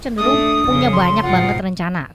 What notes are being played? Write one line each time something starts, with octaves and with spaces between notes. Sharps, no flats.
A3 D4 D#6
F2 C#3
C6
G#2 B2 F4 F#5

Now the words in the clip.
cenderung punya banyak banget rencana